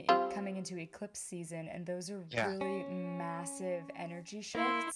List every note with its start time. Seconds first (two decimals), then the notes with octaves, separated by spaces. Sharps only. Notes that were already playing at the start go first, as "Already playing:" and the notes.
0.09 G3 C4 F4
2.61 C#4
4.55 A#3 E4 C6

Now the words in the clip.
e- coming into eclipse season, and those are Yeah. really massive energy shifts.